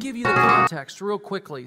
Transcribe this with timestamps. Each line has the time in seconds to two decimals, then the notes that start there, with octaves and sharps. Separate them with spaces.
0.25 C#4 F#4
0.36 G#4
0.43 A#3
0.49 F#4